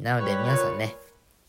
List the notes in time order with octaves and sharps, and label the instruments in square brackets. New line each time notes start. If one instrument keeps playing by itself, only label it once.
[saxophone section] G3 B4 C#5
A#2 B4 C#5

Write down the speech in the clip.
なので、皆さんね、